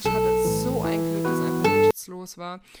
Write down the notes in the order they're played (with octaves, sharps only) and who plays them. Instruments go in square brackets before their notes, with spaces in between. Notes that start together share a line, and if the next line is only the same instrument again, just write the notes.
[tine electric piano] B1 [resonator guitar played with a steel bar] A4
[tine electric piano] A2 E3
E3
B3 F#4 B4
[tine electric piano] G2 [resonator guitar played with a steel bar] A4